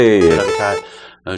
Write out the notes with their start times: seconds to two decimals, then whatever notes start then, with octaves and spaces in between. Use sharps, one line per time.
0.21 G#4
0.30 A4
0.40 B4
0.49 A4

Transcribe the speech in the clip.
예. 잘 어,